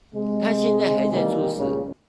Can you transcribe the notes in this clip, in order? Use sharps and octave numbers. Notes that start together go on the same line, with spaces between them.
C3 G#3
D#3 E3 G3 A#3 D#4
C#2 A#2 C#3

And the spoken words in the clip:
他现在还在住世，